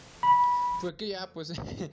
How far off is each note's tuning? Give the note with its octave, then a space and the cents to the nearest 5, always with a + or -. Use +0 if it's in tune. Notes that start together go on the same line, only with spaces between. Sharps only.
B5 -15